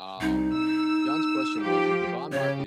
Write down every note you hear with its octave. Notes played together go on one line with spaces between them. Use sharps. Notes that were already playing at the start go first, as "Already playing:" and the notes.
C2 D#4
E6
F3 G4
C#3 G4 C#5